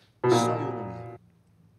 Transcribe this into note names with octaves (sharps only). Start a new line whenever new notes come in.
B2
A#2